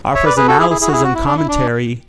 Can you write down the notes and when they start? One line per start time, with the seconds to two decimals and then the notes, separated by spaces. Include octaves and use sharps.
0.15 C#5 E5
0.25 B4 D5
0.37 G#4 B4
0.48 F#4 A4
0.59 E4 G#4
0.70 E4 G#4
0.81 E4 G#4
0.88 F#4
0.93 E4 G#4
1.04 F#4
1.15 E4
1.26 D4
1.37 E4
1.48 D4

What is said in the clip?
offers analysis and commentary,